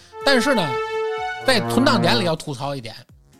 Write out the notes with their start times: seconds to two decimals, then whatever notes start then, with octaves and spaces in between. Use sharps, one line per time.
0.12 A4
1.03 F#5
1.39 A#2